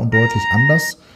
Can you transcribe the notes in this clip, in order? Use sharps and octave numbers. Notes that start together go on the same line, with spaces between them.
A#5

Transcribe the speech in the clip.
und deutlich anders,